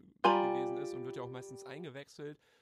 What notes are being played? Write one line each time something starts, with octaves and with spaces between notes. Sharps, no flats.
G3 F4 G#5 A#5 B5